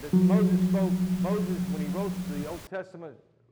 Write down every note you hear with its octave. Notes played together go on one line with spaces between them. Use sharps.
F3 F#3